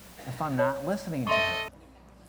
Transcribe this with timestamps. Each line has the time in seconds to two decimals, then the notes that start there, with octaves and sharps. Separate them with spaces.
0.59 C#5
1.27 A4 D#5 E5 C6 C#6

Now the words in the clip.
if I'm not listening to her.